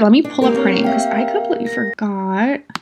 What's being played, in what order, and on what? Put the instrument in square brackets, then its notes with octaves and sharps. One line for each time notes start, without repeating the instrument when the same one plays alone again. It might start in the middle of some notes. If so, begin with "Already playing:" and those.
[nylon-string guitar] D4
A#3 G4 A#4
[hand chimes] C4 C#5
E5 F5 G5
A#6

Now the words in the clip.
Let me pull up her name because I completely forgot.